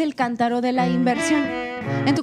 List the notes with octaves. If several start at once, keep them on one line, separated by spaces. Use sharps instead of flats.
F3
D4 E4
B3
A#2 C#3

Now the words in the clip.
el cántaro de la inversión. En tu